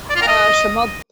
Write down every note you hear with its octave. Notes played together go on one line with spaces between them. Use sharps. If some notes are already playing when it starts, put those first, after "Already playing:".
D5
F4
A#4
D#5